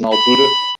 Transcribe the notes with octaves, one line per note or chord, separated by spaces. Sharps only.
B5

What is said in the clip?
na altura,